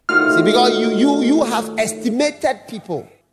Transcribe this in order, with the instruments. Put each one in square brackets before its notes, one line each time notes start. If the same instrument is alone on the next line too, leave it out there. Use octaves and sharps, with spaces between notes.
[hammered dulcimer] A2 D#3 [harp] F4 F#4 [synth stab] F6